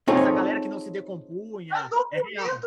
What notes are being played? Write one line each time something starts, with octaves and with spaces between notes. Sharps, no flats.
C4 D#4 F4 G#4 A4 C#5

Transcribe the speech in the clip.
Essa galera que não se decompunha. É documento